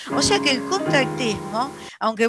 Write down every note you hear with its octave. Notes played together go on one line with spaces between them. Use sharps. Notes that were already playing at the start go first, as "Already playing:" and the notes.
G#1 F#2 C#3 G#3
D#4
F1 D#2 D#3 G#3 F4